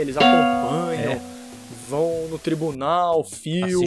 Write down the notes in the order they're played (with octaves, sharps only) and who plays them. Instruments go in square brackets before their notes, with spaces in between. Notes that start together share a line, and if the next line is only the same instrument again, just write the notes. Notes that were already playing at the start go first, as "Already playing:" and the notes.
[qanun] B3 C#5 F5